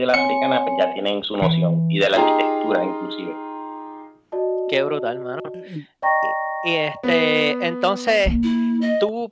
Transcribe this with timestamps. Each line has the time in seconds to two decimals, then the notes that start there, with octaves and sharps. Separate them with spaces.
0.14 C4 C#5 G#5 C#7
1.42 E3
2.14 D#4 F4 G4 G#4 A#5
4.32 F#4 D5 D#5 A5
6.02 D5 D#5 G5 A#5 C#6 A#6
7.03 B3
8.26 A#3
8.43 E4
8.81 D#5